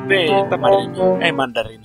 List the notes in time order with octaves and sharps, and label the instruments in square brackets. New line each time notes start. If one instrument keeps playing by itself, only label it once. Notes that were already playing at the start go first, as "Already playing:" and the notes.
Already playing: [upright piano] C3
E3
[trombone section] G3 [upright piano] A3
[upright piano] C3
[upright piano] D3 [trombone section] G3
[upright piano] F3
[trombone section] F#3 [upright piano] A#3
[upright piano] C#4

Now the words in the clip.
Niin, tamarin, ei mandarin.